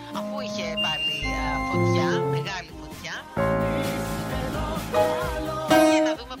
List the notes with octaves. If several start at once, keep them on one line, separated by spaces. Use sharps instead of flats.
G#3
F7
G#1 C4 C7
A2 F3
C#3 A4
A1 C#5 C6
B4 D#5 G#5
D#4 E4 F#5